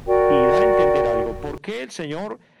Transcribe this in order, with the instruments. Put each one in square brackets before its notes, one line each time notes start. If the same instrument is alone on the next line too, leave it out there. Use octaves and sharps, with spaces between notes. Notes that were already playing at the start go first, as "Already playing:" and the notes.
[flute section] F#4 A#4 D5 G5